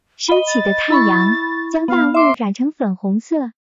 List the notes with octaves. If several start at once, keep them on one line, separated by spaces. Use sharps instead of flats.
D#5 B5 G7
A6
E4 B5 C#6
B3 F5
E5 C6 D6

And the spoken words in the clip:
升起的太阳将大雾染成粉红色。